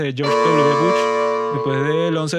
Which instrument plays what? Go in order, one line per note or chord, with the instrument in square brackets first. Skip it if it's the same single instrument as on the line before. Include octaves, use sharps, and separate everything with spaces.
[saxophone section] A#2 D5 [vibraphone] A4 B5 C#6